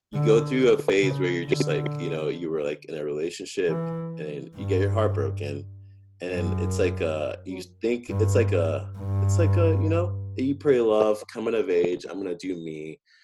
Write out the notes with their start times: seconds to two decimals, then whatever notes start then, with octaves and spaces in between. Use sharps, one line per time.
0.14 D3
1.03 C#3
1.47 D3
3.68 E3
4.57 G2
6.33 F#2
8.10 G2
8.98 G2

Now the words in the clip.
You, go through a phase where you're just like you know you were like in a relationship and you get your heart broken and then it's like uh you Mm. think it's like a it's like a you know you pray love coming of age i'm gonna do me